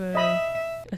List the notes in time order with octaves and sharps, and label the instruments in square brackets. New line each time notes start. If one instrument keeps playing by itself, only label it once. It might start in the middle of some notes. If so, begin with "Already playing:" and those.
[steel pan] D#5 B5 D#6 [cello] E5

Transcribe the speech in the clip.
a a